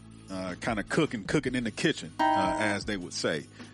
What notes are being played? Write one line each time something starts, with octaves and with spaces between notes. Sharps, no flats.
D#4 E4 G5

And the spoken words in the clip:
uh, kind of cooking, cooking in the kitchen, uh, as they would say.